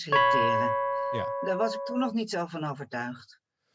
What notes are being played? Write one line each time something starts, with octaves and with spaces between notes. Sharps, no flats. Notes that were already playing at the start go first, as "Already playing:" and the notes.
C#5 B5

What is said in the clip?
selecteren. Ja. Daar was ik toen nog niet zo van overtuigd.